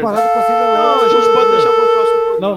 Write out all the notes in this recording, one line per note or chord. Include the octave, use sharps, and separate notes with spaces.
A4 F5
A#4